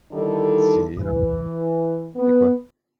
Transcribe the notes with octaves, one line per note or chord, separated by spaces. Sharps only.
D3 D#3 G3 D#4 E4 A4
E3
B3